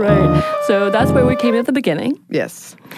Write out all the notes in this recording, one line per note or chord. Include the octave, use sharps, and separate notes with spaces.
D#2 D3 F3 D#5
D5
F2 C3 D#3 G#3
C5